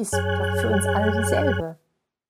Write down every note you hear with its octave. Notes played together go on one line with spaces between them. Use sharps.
F#2 G#4 C#5 G#5 F#6